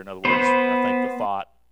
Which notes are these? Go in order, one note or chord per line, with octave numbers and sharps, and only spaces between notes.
B3 B4 C5